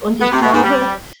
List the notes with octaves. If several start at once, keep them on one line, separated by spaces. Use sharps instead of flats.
B3
C3
B2
G#2
G3